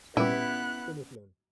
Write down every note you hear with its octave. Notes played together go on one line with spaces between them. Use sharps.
A#2 G3 B3 C#4 E4 B4 F#6